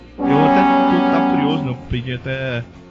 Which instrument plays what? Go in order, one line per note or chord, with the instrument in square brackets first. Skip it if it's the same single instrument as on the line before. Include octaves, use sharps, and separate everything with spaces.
[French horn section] F#3 G3 B3 C#4